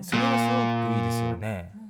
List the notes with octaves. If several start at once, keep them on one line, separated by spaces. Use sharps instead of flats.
A#2